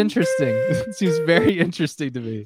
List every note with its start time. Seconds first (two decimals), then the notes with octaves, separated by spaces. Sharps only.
0.22 C5
1.06 A#4
1.33 A4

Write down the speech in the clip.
interesting. Seems very interesting to me.